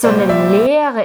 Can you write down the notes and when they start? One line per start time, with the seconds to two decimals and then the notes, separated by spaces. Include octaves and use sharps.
0.04 C2 A#2 G3 C5 D5
0.29 D5 E5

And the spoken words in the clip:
so eine Leere